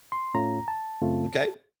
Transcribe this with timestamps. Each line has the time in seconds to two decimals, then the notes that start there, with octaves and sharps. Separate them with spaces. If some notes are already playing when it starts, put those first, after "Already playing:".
0.12 C6
0.34 A2 A3 C#4 F4 A#5
0.68 A5
1.02 F#2 C#3 A3 C4 F4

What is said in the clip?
Okay,